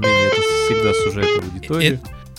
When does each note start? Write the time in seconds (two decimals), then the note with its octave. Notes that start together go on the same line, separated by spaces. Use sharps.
0.04 C5
0.32 A4
1.23 G#4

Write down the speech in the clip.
менее это всегда сужает аудиторию.